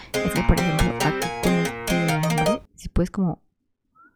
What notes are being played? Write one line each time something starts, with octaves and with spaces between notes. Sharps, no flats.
G#3 C4
A#2
G3 C4
A#2 G#5
G3 C4 A#5
A#2 G#5
G#3 C4
A#2
G#3 C4
D#3 F5
D#5
A#3
G5
D#5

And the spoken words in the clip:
Es que, por ejemplo, aquí con este hombre, si puedes como